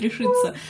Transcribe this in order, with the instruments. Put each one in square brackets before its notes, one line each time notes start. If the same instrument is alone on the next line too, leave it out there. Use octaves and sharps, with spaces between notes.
[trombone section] B4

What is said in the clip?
решится